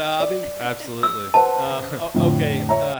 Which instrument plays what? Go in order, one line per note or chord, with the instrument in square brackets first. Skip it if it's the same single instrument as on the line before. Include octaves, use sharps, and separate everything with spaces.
[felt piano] D5
[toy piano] E6
[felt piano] B4 C5 F#5 [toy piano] A5
[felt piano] F2 A2 D3
C#5 E5 A#5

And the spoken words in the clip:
a hobby." Absolutely. Um, okay, uh,